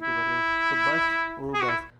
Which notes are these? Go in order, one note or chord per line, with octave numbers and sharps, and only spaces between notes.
E4
G#4
F#4
E4